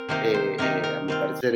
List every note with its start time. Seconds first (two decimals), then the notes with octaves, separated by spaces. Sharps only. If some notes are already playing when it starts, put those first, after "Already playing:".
Already playing: C4 A#4
0.09 C3 D#3 A#3 D#4 C5
0.34 C5
0.58 C3 D#3 A#3 D#4 A#4
0.84 A#4
1.08 D#3 C4 F4